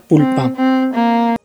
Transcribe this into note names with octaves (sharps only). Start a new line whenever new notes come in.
C4
C4
A#3